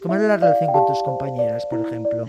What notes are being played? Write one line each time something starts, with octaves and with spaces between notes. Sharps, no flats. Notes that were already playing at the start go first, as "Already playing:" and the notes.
Already playing: G4
E4 E5
D5 F5
G5
G4 F5 A5
C5
D5
E4
D5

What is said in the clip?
¿Cómo era la relación con tus compañeras, por ejemplo?